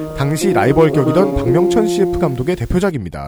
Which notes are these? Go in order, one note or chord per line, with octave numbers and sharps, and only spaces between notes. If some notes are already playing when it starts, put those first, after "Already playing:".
Already playing: D#3
F3
F#3
D#3
F3
C#3
D#3
D#3
C#3
C#3
F3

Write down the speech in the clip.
당시 라이벌 격이던 박명천 CF 감독의 대표작입니다.